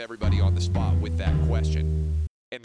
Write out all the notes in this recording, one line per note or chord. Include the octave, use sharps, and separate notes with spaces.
F2
E2
D#2